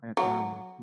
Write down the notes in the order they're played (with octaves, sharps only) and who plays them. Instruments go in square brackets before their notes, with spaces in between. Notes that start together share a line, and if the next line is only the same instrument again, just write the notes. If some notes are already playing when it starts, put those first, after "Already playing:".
[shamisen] F#3